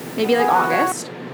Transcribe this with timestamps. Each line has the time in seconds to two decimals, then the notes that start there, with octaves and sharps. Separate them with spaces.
0.23 B3
0.38 G#4
0.54 F#4 B4
0.70 C#5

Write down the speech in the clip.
Maybe like August.